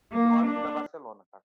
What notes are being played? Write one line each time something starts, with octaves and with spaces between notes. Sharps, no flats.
A#3
D4